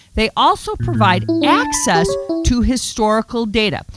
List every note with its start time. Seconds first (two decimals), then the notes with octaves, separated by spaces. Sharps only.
0.80 A#2
0.95 A2
1.29 E4
1.41 D4
1.60 A5
1.74 B5
1.95 G4
2.09 C#5
2.29 E4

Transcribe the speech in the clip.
They also provide access to historical data.